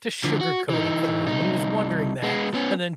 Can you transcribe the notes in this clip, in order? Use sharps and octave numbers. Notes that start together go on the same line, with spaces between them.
D3 F3
F#4
E3 D#4
C2 D#4
G#3 B3
B3 C#4